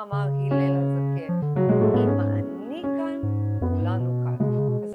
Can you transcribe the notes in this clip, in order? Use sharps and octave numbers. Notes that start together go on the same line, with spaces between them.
C#3
C#4
F3
D3
C#3 F#3
B2 G#3
A2 A3
A2 B3
G#2 C#4
C#4
G#2
F2 B3
F#2
G#2
A2
B2
C#3 G#3
B2
C#3
B2